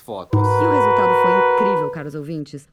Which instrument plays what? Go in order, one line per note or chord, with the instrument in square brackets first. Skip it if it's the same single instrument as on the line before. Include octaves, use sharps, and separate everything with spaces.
[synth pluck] G#2 [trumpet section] F#4 A#4 B4